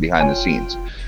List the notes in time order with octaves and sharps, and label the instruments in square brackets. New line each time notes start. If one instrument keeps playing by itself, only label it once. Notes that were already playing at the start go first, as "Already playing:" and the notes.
[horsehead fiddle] F4 G5 [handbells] C#5 G#5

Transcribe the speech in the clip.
behind the scenes.